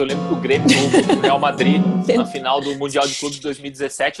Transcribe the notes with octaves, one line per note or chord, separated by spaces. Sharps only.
C#3 F3 A3 C4 F4 B4
F2 B2 E3
E3 G3 A3 G#4 G#5
D3 F3 F#3 G#3 B3 C#4
F5